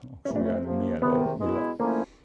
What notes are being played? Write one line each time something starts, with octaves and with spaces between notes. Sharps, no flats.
G2 E3 A3 C#4
D4
C#4
C4
C3 F3 A#3
E2 C3 D#3 B3
B2 G#3 B3 E4
D3 F3 A3 A#3 C#4 E4